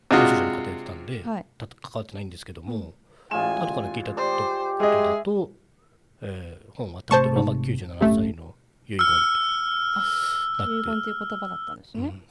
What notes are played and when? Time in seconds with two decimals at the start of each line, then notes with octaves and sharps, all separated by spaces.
0.11 C3 G#3 D4 F4 F#4 D#6
3.31 A1 G#3 F4 G#5 E7
4.17 G4 C5 D5
4.80 G#3 G#4 D#5 E5
7.11 G#1 C3 A3 C5 A5 C#6
7.36 G#2
8.01 D1 G1 C3 A3 C#4
8.99 E6 F6